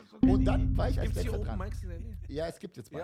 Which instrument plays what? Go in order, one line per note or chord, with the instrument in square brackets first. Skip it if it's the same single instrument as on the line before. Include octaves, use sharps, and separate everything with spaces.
[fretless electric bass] E1 A1 C4